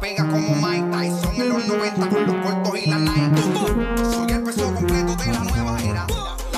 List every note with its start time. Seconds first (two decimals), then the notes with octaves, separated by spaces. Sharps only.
0.18 D#3
0.48 D3
0.63 F3
1.37 B3
1.52 A#3
1.67 G#3
1.97 F#3
2.11 G#3
2.26 F#3
2.86 D#3
3.16 D3
3.30 D#3
3.46 F#3
3.61 G#3
3.75 A#3
4.56 G#3
4.64 F#3
4.80 F3
5.25 A#2
5.39 F#2
5.54 A#2
5.83 G#2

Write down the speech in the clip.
pega como Mike Tyson en los 90 con los cortos y la Nike. Soy el peso completo de la nueva era.